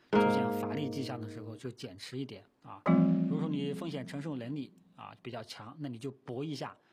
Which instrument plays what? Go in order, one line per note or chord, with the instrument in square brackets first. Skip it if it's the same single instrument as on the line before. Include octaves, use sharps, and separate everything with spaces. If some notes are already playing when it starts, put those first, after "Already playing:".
[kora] G#2 A#3
[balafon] E3 F3 G3 A3 C4 F4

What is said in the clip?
出现乏力迹象的时候就减持一点啊。如果说你风险承受能力啊比较强，那你就搏一下